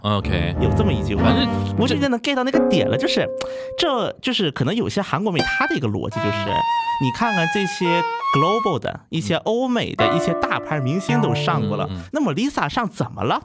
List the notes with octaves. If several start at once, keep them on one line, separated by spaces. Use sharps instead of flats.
D2
G1 D#2
F2 A#3
G2
E3
B3 C#4 G#4 C5
G5
E4
A#5
G#5
A#4
C#6
D4 F4 D5 E5 F#5 C6 C#6
D3 F#5 A#5